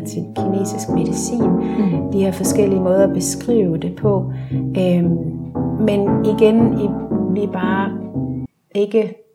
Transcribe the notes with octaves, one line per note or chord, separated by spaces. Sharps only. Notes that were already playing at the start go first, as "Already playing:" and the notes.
Already playing: A2 G#3 D#4
A2 G#3 D#4
D#2 D#3 F#3 A3 C4
D#2 D#3 F#3 A3 C4
G#1 F#2 C#3
G#1 F#2 C#3
D#2 C#3 F#3 C#4 E4
D#2 C#3 F#3 C#4 E4
C2 C3 D#3
C2 C3 D#3
E2 C3 E3
E2 C3 E3
C2 C3 E3 A3 C#4
C2 C3 E3 A3 C#4
G#1 G#2 F#3 A3
G#1 G#2 F#3 A3
E2 C3 D#3